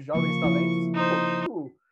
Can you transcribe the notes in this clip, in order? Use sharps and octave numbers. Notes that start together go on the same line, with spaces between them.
C#3 F3 A#3 C#6
F3 E4
D#4 C5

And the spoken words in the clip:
Jovens Talentos, e, pô, o que, que o